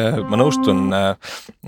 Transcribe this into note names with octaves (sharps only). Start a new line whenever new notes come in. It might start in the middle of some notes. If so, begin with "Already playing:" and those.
C4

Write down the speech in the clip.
ma nõustun äh,